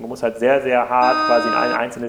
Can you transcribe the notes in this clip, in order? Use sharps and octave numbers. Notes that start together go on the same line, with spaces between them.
D#4 D#6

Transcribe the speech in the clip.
man muss halt sehr, sehr hart quasi in allen einzelnen